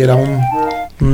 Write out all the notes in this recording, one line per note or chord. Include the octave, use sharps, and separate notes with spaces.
D#5
F5
G5
D#4 A#4 A5
F5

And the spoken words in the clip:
era un, un